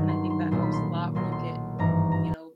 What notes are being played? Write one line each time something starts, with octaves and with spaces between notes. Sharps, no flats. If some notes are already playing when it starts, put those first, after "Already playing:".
Already playing: G2 D#3 F#3 A#3 D4
C6
C6
B1 A#2 F#3 C6
B5
C6
B1 A#2 F#3 C6
C#6
C6
G#1 G2 E3 A#5
A#5